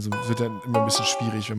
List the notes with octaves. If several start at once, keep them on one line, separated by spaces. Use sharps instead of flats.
B4
C#4
G4